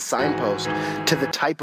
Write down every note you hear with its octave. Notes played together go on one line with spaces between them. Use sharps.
G#1 G#2 E3 F#4
G#1 G#2 E3
E3